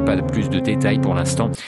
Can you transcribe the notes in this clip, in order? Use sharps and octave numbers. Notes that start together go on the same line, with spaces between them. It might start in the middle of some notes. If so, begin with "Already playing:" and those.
Already playing: D#2 C#3 C#4
C4
F2 C#3